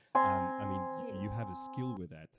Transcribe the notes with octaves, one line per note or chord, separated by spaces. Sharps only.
C4 G#5 A#5 C6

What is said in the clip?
Um I mean you, you Yes. have a skill with that.